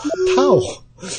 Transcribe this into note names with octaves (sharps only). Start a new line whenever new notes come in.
D4
E5
F#4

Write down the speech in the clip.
タオ。